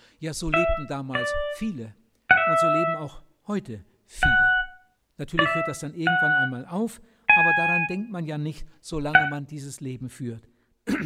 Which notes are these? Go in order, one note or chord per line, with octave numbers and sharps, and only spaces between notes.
E5
D5
F#5
E5
F#5
D5
E5
F#5
G#5
F#5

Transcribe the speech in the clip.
Ja, so lebten damals viele und so leben auch heute viele. Natürlich hört das dann irgendwann einmal auf, aber daran denkt man ja nicht, solange man dieses Leben führt.